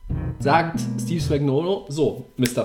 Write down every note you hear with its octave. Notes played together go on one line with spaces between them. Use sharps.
B1 F2 C3 D#3
A#2 F#3
E3
B2 G#3 A#3 B3
E2 B2 D3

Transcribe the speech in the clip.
sagt Steve Spagnuolo, so, Mr.